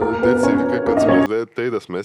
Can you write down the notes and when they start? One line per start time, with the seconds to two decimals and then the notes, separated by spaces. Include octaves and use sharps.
0.01 A#3 A#4
0.23 B3 B4
0.35 B4
0.43 C#4 C#5
0.86 A#3 A#4
0.97 D#4 D#5
1.08 C#4 C#5